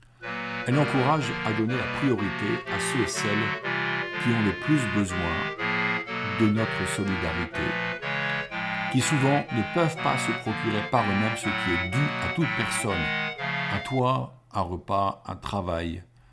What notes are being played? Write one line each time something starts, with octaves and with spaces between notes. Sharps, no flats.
A#2 F#3 A#3 B4
B2 G3 A#3 A#4
D3 F3 A#3
B2 G3 A#3 B4
C3 F3 A#3 F#4
A#2 F3 A3 G4
D3 F#3 A3 F#4
C3 E3 G3 F4
D3 F3 G#3
B2 G#3
D#3 G#3 G4
A2 F3 A#3 G#4
B2 F#3 A#3 A4
C3 D#3 F#3 A#4
A2 F3 A#3
A#2 F3 A3 B4
C#3 E3 G#3 C#5
A2 F3 G#3 G5
A2 E3 G#3 G#5
D#3 G#3 G5
B2 F#3 A#3 F#5
D3 F3 A#3 F5
A#2 G3 A#3 G5
A2 F#3 A3 F#5
B2 F#3 A#3 F#5
A2 F#3 A3 G5
D#3 G#3 F#5
C#3 F3 A3 F5